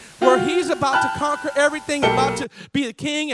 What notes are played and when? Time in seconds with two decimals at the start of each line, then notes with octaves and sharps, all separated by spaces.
0.22 F4 F#4 G5
0.93 G5 A5 B5 F6 F#6
2.02 B1 A#3 G4 A4 C#7 G7